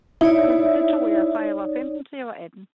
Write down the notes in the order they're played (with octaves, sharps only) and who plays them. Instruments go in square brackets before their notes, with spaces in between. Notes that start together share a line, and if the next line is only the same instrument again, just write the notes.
[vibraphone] D#4 C#5 D5 [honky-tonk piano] E4